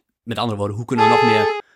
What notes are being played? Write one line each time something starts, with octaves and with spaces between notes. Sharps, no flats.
G#4 A4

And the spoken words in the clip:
Met andere woorden, hoe kunnen we nog, meer,